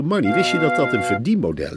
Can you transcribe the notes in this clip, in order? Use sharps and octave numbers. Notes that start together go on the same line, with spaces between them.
B2 F5